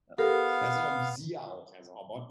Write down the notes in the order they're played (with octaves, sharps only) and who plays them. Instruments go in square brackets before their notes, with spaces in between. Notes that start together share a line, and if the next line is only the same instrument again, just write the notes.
[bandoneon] B3 F5 [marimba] G4 A4 A#4